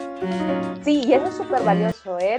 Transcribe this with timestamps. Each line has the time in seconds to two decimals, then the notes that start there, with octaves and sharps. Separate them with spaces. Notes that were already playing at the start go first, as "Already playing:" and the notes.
Already playing: C#4 F4
0.22 F#3 F#4
0.31 F4
0.40 D#4
0.48 C#4 F4
1.14 D#4 F#4
1.50 F#4
1.60 F3 C#4 F4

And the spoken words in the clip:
Sí, y eso es súper valioso, ¿eh?